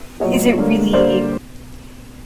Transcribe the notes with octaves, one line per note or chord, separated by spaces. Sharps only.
A#2 F#3 B3 C#5 D#5
D3 G3 A#3
D3 G3 A#3 C5 D5